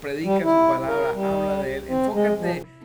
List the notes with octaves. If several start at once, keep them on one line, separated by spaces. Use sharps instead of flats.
G3
E4
A#4
G3
C4
G#3
F3